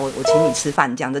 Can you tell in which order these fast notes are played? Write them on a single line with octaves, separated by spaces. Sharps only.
E5 A#4 B5